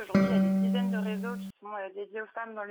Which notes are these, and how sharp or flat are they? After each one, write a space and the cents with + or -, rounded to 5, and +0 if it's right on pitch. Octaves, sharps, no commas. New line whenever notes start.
G3 -35